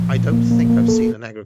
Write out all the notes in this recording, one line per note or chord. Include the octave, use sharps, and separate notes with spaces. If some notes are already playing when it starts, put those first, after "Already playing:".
Already playing: A#2 F3
A#2
A#3
A#3
A#3
A4